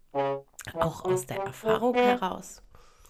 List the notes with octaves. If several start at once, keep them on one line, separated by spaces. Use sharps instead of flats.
C#3
E3
F#3
G3
A3
B3